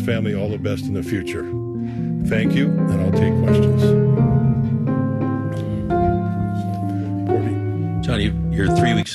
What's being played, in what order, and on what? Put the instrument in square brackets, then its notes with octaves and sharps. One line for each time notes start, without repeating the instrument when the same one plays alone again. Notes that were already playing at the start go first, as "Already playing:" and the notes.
Already playing: [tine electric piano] G#2 G3 B3
D3
G2
C4
C4
F4
F4
A#2
A#3
E3
G3
[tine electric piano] E3 [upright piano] C#4
[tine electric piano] E3
[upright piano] C4
[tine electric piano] F#2
[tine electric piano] C3 [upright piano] A3
[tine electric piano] C3
[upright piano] G#3
[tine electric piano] C3
[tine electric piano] E3 [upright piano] G#3
[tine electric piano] C#3
[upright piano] A#3
[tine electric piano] A3
G#2
D#3
[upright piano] C4
[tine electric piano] G#2
[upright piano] C4 [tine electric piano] E4
[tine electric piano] D#3
G#3
[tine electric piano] F3 [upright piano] F4
[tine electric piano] G#2
G#2
F#3
D4
D4
[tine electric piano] G#2 [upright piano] F#4
[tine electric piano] G#2
E3
C#2
E3
E3
[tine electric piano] E3 [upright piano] F4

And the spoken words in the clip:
family all the best in the future. Thank you, and I'll take questions. Porty. John, you, you're three weeks